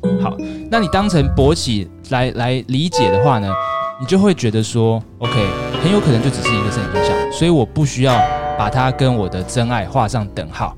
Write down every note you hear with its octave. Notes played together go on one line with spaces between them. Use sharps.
B2 F#3 G3 G#4 B4
D#4
C#5 D#5 C#6 D6 E6
C2 F2
B4 A5
E5 C#6 D#6
B2 D3 D5 C#6
C4 E4 G4
F#4 C#5 D6
C#4 G6
C#2 G#4 A#4 C#5 D5 G5 A#5
A#2 D3 F#5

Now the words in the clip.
好，那你当成勃起来来理解的话呢，你就会觉得说，OK，很有可能就只是一个生理现象，所以我不需要。把它跟我的真爱画上等号。